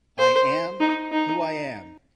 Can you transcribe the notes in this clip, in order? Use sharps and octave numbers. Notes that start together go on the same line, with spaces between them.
C5
D#4
D#4